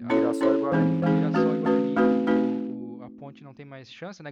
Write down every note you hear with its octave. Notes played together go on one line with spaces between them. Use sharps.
C#4 E4 A4 C#5
C#4 E4 A4 C#5
E3 G#3 C4 D#4 G#4
E3 G#3 C4 D#4 G#4
A3 C#4 F#4 B4
A3 C#4 F#4 B4
A3 C4 D#4 F#4 B4
A3 C4 D#4 F#4 B4